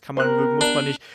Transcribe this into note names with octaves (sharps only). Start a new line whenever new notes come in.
B3 G4 A#4 C5 F#6
D4